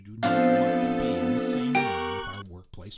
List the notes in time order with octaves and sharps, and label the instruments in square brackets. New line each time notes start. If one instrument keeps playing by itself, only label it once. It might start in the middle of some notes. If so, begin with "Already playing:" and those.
[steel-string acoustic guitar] F3 C4 D4 [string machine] B3 A4 [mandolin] F5
[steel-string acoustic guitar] G4 A#4 [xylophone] G5 [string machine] C#6 F#6